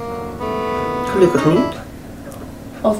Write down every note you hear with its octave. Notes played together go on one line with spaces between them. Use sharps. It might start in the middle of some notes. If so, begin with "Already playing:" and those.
Already playing: A#3
F#2 D3 F#3
G#2 E3 G3 A3 B3
E2 C3 D#3
F#2 C#3 F#3 A3
F#2 D#3 G#3 C#4 D#4
D4 E4